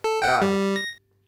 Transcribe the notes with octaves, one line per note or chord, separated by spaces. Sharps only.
A4
F#5 G5
G3
A#6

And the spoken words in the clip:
rade.